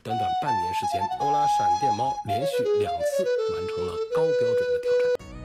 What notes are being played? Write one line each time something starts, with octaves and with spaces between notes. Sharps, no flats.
F#5
A5
G#5
F5
A5
F#5
G#5
F5
C#5
B4
G#4
F5
D5
C#5
B4
A4
B4
B4